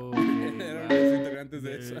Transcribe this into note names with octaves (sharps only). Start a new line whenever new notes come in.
A#3 C#4 E4
C#4 G#4 C#5